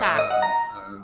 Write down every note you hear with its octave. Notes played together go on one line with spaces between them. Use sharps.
D#5
F#5
A#5